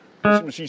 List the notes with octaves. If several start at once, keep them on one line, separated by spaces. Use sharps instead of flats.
G#3